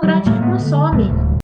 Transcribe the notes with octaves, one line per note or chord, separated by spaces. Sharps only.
F#3 G3
A2 A3 A#3
G#3 B3
D3
C#2 F#2 B2 A3
D1 C2